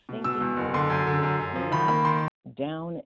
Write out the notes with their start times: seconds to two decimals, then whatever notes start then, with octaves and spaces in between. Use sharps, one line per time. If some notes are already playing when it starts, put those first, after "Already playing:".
0.09 B2
0.24 B2 E6
0.41 E2
0.57 F#1
0.74 D3 C6
0.90 F#2
1.07 D3
1.23 F#2
1.40 F#2
1.56 F3
1.72 D#3 B5
1.88 A#3 B5
2.05 D#3 C6